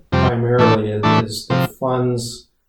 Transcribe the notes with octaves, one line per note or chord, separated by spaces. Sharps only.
F2 C3 G3
A2 E3 A3 D4
A2 E3 A3 D4
C3 F3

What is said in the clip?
primarily is, is the funds